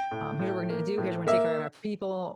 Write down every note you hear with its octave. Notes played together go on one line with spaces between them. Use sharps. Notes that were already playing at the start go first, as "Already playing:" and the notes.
Already playing: G5
A2
A2
A#3
A2
A#3 E5